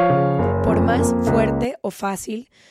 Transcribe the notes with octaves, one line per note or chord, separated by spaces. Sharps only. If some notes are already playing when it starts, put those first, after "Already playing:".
Already playing: F3 C#5 F5
C#3
F#1
F2
A#3
C#2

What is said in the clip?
Por más fuerte o fácil